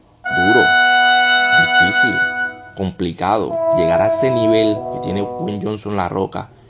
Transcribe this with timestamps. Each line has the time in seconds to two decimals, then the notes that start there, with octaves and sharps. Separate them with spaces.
0.26 B3 E5 F#5
3.49 E4
4.15 E4
4.75 B2